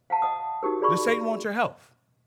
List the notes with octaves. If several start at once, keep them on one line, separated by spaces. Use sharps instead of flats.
F5 F#5 A5
D#5 F#5 D#6
D#4 F#4 G4 A#4
G#4 D5 B5 C#6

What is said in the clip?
Does Satan want your health?